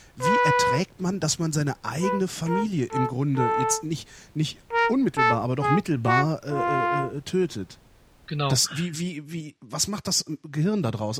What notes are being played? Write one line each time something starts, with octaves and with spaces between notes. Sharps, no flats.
B4
B4
A#4
A4
A4
A#4
A4
G#4
F#4
F4